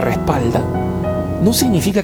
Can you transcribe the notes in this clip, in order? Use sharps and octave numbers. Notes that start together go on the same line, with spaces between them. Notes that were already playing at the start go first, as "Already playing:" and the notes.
Already playing: F#3 E5
E2
F#1
B2
F#3 F#5
E2
D#5
F#1
B2
E2 F#5